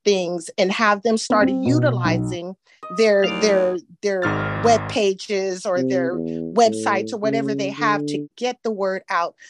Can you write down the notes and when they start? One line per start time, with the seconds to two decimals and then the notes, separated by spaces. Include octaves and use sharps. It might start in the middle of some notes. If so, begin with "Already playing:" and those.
1.30 B3
1.42 C4
1.65 B2
2.05 B1
2.83 D#5
3.24 D#2 F#3 A3 E4 D5 F5
4.22 G#1 G#2 F6 A6
5.76 C3
6.11 E2
6.65 A2
7.24 C#3
7.78 D3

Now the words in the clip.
things and have them start utilizing their their their web pages or their websites or whatever they have to get the word out.